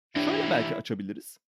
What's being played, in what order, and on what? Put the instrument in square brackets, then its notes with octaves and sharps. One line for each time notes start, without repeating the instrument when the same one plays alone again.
[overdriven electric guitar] E3 G4 [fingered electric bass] D4 [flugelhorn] E4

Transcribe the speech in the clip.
Şöyle belki açabiliriz.